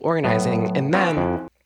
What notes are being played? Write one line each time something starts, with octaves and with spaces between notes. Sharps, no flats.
A2 F#3 B3
B3 C#4 E4 F4 G5 G#5
F2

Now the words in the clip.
organizing and then